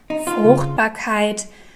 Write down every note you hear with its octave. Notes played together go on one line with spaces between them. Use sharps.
D#4
F4
C#3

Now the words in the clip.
Fruchtbarkeit